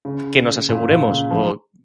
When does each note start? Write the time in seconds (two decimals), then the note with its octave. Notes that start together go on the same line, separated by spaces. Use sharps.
0.05 C#3
0.69 A#2
0.89 A#2
1.09 C#3
1.31 F3